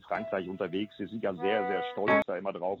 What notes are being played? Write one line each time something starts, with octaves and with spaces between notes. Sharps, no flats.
E5
B3
G#3 C#4 A4 A5